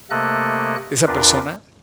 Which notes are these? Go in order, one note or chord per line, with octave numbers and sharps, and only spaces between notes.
C3 A3 A#3 A4 D#5 F#6
E2 D4 F4 A#4 B4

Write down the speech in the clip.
de esa persona